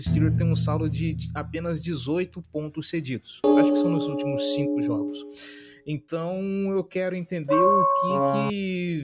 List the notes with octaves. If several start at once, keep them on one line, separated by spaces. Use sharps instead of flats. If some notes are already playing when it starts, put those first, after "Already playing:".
E2 A#2
D4 G#4 C#5
C#5 C6 C#6
C#3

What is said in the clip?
Steelers tem um saldo de, de, apenas 18 pontos cedidos. Acho que são nos últimos cinco jogos. Então eu quero entender o que, que